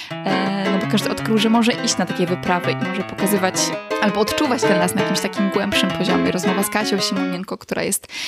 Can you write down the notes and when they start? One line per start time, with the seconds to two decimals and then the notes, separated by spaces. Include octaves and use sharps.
0.10 E3
0.28 A3 C4 E4 G#4
0.46 E3
0.65 A3 C4 E4 G#4
0.83 C#3
1.00 F#3 C#4
1.19 C#3
1.37 F#3 C#4
1.55 A2
1.73 E3
1.78 C4
1.91 A2
2.09 E3 C4
2.27 C3
2.46 F#3 C4
2.64 C3
2.81 F#3 C4
3.00 A2
3.18 E3 C4 D#4
3.36 A2
3.54 E3 C4 D#4
3.72 G#3
3.90 D#4 A4 C5
4.08 G#3
4.27 D#4 A4 C5
4.45 A2
4.62 E3 G#3 D#4 A4
4.82 A2
4.99 E3 G#3 D#4 A4
5.17 F#3
5.36 C4 E4
5.54 F#3
5.72 C4 E4
5.90 E3
6.07 A3 C4 E4 G#4
6.26 E3
6.43 A3 C4 E4 G#4
6.62 G#3
6.80 C#4 F#4
6.98 G#3
7.16 C#4 F#4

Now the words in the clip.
e, no bo każdy odkrył, że może iść na takie wyprawy i może pokazywać albo odczuwać ten las na jakimś takim głębszym poziomie. Rozmowa z Kasią Simonienko, która jest